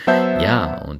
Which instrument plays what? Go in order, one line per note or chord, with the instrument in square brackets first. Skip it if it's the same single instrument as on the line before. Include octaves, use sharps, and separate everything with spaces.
[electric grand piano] F#3 B3 C5 E5 A5 G6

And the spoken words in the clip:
Ja, und